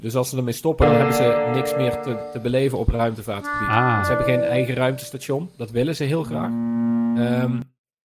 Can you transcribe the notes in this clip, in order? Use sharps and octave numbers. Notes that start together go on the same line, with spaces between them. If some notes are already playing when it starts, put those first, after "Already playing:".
D3 A#3
D4
E3 C4 D5
A#2